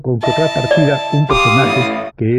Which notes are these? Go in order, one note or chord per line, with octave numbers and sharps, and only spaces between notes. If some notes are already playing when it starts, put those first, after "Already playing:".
E4 D#5 A5
D5
G4 F5 C6 D6 D#6
A1 A2